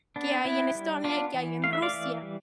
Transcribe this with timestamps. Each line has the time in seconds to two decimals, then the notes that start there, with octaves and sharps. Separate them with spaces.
0.16 B3 D4
0.45 B3 E4
0.75 G3
1.04 B3 D4 F4
1.34 E3
1.64 A3 F5
1.73 E5
1.82 D5 F5
1.94 E3
2.22 G3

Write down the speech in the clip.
que hay en Estonia y que hay en Rusia.